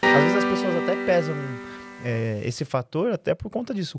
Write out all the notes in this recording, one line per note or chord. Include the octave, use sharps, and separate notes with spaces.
G3 B3 G4 A#5 A#6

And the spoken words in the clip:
Às vezes as pessoas até pesam é, esse fator até por conta disso.